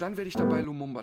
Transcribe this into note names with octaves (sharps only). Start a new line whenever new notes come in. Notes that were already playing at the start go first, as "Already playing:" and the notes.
A2 G3 B3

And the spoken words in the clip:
dann werde ich dabei Lumumba